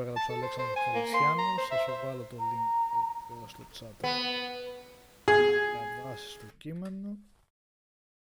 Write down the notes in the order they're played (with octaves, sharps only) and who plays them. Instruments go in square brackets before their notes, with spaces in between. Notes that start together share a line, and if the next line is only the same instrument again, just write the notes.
[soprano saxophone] A5
A4
C5
C5
G#5
A#3
C6
A#5
C5
E5
C5
[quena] A#5
[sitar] B3
[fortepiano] G#4